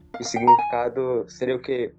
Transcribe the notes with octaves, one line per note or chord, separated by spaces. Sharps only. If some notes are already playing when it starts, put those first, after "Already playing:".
F5
F5
G5
A#5
G#5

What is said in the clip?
que o significado seria o que?